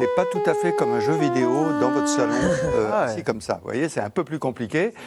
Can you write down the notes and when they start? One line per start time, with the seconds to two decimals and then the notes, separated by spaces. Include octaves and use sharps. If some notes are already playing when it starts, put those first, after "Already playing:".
Already playing: B4
0.35 G#4
1.19 F4
1.41 E4
1.62 D4
2.46 C5
2.57 C5
2.67 B4